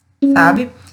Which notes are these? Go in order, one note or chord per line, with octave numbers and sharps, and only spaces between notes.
C#4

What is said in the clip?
sabe?